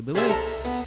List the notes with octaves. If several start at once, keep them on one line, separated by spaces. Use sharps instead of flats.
G4 G#4 C5 D5 E5
A4 A#5
B3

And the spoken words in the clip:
бывает.